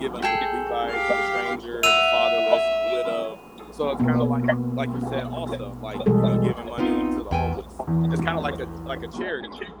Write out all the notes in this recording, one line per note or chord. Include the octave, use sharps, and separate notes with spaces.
G#4 A4 G5
G4 F5
E5 F#5 E6 D#7 F7
B2 A#3 B3
B2 E3 G3 G#3 G#4 A4
B3 C4 D#4 F4
E2 G5 G#5
E2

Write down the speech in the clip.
give unto the Levite, to the stranger, the fatherless, the widow. So it's kind of like, like you said, also like you know, giving money to the homeless. It's kind of like a like a charity,